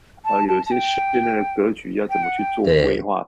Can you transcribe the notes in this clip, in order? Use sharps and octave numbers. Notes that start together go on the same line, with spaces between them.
A5
A5
A5
G5
G5
F#5
G5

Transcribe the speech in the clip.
呃，有一些室内的格局要怎么去做规划？